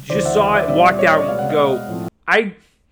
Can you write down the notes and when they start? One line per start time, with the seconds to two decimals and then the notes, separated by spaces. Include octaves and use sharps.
0.10 D2 C#3 E3 C5 D5
0.25 E5 F#5
0.54 D5 E5
0.69 A#2 G3 C4 D5 E5
0.99 C#5 D#5
1.13 D5 E5
1.29 B2 G#3 B3 F5
1.39 F#5
1.49 D#5 F5
1.88 A2 F3 A3 C4